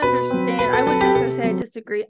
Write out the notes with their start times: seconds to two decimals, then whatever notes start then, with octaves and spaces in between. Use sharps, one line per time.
0.02 B2 B4
0.30 F#3 C4
0.59 B2 B4
0.73 A4
0.86 F#3 C4 A4
1.01 G4
1.15 C3 A4
1.43 F#3 C4 G4